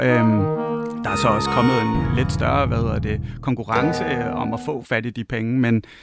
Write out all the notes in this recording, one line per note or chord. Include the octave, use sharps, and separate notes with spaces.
D#4
D#3
A#3
C#2 A#4 A5 D#6
A#4 F#5 C#6
D#1 G2 C#3 E3
D#2 B3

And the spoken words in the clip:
Øh, der er så også kommet en lidt større hvad hedder det, konkurrence øh, om at få fat i de penge, men,